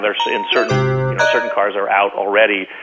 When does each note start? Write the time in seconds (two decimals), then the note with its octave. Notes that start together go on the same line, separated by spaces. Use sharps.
0.20 A#5
0.52 F#4 E5
0.68 G#1 C3 G4 C5 D6 F#6
1.19 D5 D#5 A#5 F#6 G#6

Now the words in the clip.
They're in certain you know certain cars are out already,